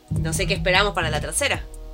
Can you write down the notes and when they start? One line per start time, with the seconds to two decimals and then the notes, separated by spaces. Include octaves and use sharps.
0.10 D2 G#2 D#3 G3
0.46 E3
1.01 C#2 B2 D#3 A3